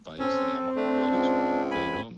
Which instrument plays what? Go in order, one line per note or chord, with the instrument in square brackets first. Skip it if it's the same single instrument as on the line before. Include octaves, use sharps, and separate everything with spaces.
[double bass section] C4 [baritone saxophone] C#4 [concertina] A4
[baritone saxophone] A3 [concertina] D4
[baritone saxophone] C#2
[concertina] G#5 B5